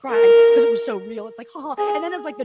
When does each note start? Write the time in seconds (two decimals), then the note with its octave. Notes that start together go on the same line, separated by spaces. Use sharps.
0.11 A#4
1.78 G#4